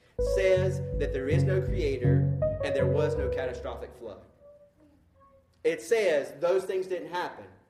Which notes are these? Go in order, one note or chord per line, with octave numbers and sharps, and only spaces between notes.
G#1 B4
C#5
B4
F#2 C#3
G#1
F#2 C#3
G#1
F#2 C#3
G#1 D#5
C#5
F#2 C#3 B4
A#4
C#2 B4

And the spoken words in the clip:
says that there is no creator and there was no catastrophic flood. It says those things didn't happen.